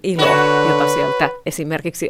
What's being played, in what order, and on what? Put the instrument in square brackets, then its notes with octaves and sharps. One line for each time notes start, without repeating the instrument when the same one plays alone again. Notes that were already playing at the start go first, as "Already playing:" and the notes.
[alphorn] D3 [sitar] F#4 C#5 [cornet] B4